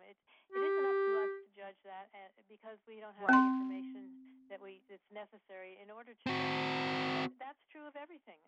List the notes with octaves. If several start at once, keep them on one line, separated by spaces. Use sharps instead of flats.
G4
C4 C6
C4 F#4